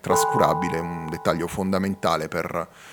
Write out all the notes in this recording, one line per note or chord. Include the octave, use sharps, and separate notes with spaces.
A4 G5 G#5 B5 C6 F#6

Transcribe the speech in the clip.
trascurabile, un dettaglio fondamentale per,